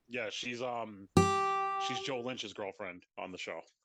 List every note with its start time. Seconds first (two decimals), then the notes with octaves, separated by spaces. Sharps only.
1.17 G4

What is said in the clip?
Yeah, she's um she's Joe Lynch's girlfriend on the show.